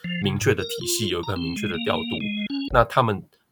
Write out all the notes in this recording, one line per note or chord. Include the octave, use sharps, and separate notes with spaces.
F3
C#3
G#2
A#4
F4
A#5
C4
G#3
A#3
G#3
C#4
F#1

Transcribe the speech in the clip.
明确的体系，有一个很明确的调度。那他们